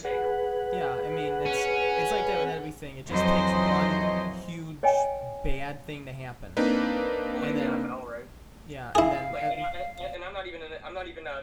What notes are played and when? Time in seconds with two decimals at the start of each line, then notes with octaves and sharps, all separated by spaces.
0.05 G#4 B4 F#5
1.46 C#4
3.08 F2 E3 F#3 C5 D#5
4.83 C#5 D#5 G5 G#5
6.57 A#3 C4 D4 D#4 B4
8.95 E4 G#4 F5